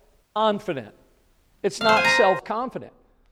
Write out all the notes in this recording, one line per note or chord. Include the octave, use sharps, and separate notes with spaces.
F5
C5
G#5
A#5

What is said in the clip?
confident. It's not self confident.